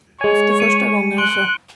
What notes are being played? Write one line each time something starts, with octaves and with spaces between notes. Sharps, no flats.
G#3 C#5 G#5
C#7 D#7
C6 F#6 D7 G7